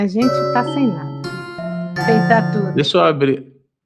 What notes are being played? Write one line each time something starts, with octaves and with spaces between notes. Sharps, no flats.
C#3 F#4 C#5 D5 E5
D#4 E4 G7
F4
F3 E5
D3 F3 E4 F#5 A5 A6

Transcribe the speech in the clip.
A gente está sem nada. Feitar tudo. Deixa eu abrir.